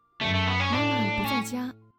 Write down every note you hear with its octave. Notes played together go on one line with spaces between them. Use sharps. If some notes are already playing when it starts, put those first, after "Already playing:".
F#2 A3
A3
B3
C#4
A2 D4
C#4